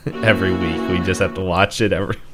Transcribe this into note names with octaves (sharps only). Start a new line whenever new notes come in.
E3 A#3 C#4 F#4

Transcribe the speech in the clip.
every week. We just have to watch it every